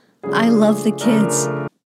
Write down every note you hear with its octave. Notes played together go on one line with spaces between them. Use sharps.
C#3 F3 A3 D4 G#4
C#3 F3 A3 D4 A#4